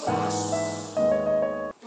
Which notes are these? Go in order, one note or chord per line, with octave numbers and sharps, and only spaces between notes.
G#2 E3 A#3 F#5
E5
D#2 D#3 G#3 B3 D#5
C#5
D#5
C#5